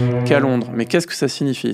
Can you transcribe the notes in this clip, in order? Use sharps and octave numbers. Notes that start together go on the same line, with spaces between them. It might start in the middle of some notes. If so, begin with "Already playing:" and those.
Already playing: B2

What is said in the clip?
qu'à Londres. Mais qu'est-ce que ça signifie?